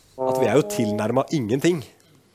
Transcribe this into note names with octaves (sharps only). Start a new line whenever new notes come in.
C3
G#3